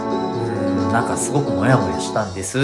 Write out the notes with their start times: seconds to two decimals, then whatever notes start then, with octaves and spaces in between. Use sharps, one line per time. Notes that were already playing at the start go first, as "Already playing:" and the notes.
Already playing: A#2 A3 C#4
0.12 F#3
0.33 A#2
0.55 C#4
0.77 A3
1.00 F#3
1.21 A#2
1.43 C#4
1.65 A3
1.87 F#3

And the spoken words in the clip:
うんなんかすごくモヤモヤしたんです。